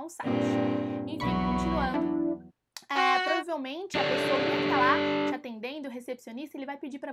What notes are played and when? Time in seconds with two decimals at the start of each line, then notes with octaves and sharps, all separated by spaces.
0.24 G2 A#2 C4
1.20 B1 E2 F#3 B5 C#6
1.94 D4 E4
2.95 F#4
3.95 D4 G4 A4 C#5 D5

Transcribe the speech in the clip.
um site. Enfim, continuando, é, provavelmente a pessoinha que tá lá te atendendo, o recepcionista, ele vai pedir para